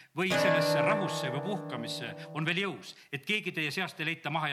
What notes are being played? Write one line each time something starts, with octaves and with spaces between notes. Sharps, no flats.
D#3 E3 D4 D5